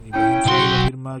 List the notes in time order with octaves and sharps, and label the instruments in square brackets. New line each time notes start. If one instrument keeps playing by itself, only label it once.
[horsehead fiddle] C#4 E4 [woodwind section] G5
[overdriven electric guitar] B1 C6 [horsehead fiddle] F#4